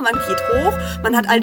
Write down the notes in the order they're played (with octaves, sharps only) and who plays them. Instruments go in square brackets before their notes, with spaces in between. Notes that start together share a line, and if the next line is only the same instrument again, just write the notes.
[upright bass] F#2 E4 [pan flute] C5 [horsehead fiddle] C#5 E5 [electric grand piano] E6
[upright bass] D#2 F3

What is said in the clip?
Man geht hoch, man hat all mhm.